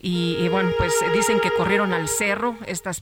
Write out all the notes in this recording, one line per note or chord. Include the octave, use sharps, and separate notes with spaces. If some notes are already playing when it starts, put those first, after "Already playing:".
G#4 A#4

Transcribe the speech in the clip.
y, bueno, pues dicen que corrieron al cerro estas